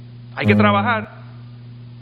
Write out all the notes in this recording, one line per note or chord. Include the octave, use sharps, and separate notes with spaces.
G#2